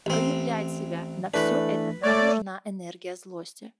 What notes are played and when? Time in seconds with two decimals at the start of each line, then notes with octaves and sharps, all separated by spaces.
0.06 A1 C4
1.34 E3 A3 D4 B4 B5
2.04 A3 C#5 D5